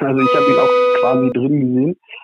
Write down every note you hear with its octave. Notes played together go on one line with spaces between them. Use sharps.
B4 D#6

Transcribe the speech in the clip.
Also ich habe ihn auch quasi drin gesehen.